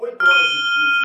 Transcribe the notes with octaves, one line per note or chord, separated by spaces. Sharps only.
F6
G7
D#7